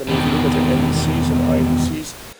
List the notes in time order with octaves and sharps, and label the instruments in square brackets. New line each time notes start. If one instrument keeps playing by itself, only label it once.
[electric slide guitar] E2 B2 D#3 C4